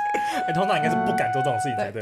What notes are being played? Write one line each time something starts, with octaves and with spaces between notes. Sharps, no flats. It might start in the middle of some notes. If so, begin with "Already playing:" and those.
Already playing: G#5
F#5
A#2 F#3 A3